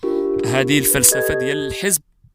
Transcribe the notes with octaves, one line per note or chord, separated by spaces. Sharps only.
D4 F4 G4 A#4
B4
G4 A4 D#5 G#6